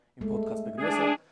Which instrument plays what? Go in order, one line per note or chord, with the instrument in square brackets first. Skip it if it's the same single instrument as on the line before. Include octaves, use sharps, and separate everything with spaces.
[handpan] G#3 A3
[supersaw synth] D4 G#4